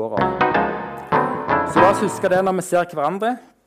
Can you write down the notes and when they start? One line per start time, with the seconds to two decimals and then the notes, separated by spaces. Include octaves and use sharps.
0.17 C#2 F#3
0.41 C4 D#4 F#4 B4
0.54 C#2 F3 G#3 A#3 D#4 A5
1.12 D3 F#3 A3 B3 C4
1.48 F2 C#3 A3 D4 E4
1.76 A2 C3 F#3 G3 E4 D#5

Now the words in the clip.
åra. Så la oss huske det når vi ser hverandre,